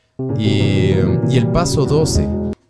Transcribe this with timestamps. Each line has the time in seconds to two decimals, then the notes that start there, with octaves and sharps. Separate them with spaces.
0.19 C3
0.29 A#2 C#3
0.45 C3 F#3
0.60 A#2 E3
0.75 D#3 F#3
0.91 E3 A#3
1.07 A#2
1.23 A#2
1.38 G3
1.53 C#3
1.70 F#3
1.85 E2
2.00 E1
2.15 E1 G#3
2.32 F#3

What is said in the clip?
Y, um, y el paso 12